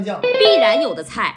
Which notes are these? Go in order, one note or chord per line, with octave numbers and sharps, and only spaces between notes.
B4
C5
E5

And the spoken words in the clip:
必然有的菜。